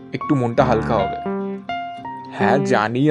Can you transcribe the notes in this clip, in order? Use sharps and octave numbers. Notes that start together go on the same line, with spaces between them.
C#6
D2
F5
G3
F5
A#5
G3